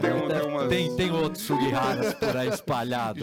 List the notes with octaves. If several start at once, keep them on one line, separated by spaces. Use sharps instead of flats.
F4 A4 C5 C#5 F5
C#5 D5
E2 B2 B4
F#2 D#4
F#4 A5
C#4 C#5